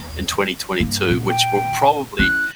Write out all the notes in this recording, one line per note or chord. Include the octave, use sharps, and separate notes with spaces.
G2 A#3
A#2
G5
C#4 E4 F#6